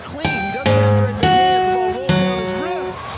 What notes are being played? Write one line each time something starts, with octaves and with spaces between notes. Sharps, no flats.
G5
G#2
F#4
F#3